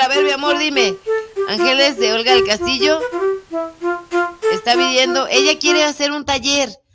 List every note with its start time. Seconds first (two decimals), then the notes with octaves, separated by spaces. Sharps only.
0.14 G4
0.45 F4
0.75 G4
1.06 A4
1.36 G4
1.57 F4
1.77 E4
1.97 G4
2.28 G4
2.59 F4
2.79 G4
3.00 B4
3.12 F4
3.19 G4
3.51 E4
3.81 F4
4.12 F4
4.43 A4
4.73 F4
5.03 F4
5.34 G4
5.65 F4